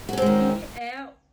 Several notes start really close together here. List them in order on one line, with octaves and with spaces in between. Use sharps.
F#4 C#4 C4 G#3 D#3